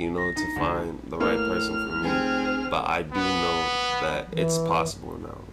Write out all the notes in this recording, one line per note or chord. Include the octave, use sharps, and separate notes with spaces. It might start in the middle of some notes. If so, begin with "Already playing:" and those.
A#6
D#4
D2
A2 A#3 F6
F1 C4 G#4
B3
E3